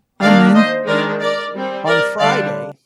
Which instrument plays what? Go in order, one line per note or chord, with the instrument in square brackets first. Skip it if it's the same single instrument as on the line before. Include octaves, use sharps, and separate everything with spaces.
[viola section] D#3 A#3 D4 D5 F5
C5 D#5
D#3 G#3 D4 A#4 D5
A#4 D5
G3 C4
A#4 D5
D3 G3 D4 D5 F5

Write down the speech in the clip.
Amen. On Friday,